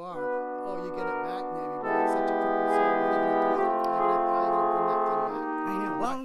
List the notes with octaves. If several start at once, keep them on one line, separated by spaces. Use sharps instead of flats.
B3 D4 F#4 B4
A#4
G#3 B3 E4 G4 A4
G#4
A3 C4 F4 G4
G#4
G#4
A#3 D#4 G4